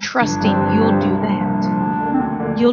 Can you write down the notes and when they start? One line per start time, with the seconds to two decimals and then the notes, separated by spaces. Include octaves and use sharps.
0.20 G1 D4
0.41 G2 G3 C4
0.61 G1
0.80 G2 G3 C4
1.01 C2 D4
1.20 A#2 F3
1.40 C2
1.60 A#2 F3
1.80 D2
2.00 D3 A#3
2.13 C4
2.20 D2 D4
2.40 D3 A#3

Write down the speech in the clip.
trusting you'll do that. You'll